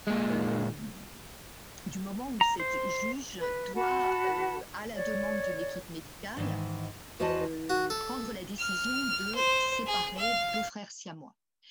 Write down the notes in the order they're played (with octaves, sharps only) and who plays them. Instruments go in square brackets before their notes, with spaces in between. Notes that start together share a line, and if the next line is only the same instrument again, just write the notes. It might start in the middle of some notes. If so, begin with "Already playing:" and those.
[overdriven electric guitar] A#2 G#3
[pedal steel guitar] A#5
C5
[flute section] B4
F#4 F#5 A5 B5
C#5 D5
[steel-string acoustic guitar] G#2 D#3 E3
E2 F#4 B4 C5 D#5 A5
[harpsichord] F#4
A4
[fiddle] F6
C5
G#4
F5